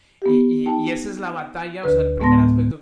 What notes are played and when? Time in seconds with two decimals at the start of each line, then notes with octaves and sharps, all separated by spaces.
0.22 B3 G4
0.66 D#4 G5 A5
1.84 D2 D3 B4
2.20 A2 G#3 B3 A5 C6 A#6